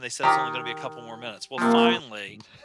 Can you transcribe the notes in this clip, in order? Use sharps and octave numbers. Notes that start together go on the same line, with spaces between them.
D#3 G4 A#5
C3 F3 A#3